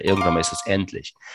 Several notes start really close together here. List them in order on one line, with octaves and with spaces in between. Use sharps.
A#5 C6 D6 F5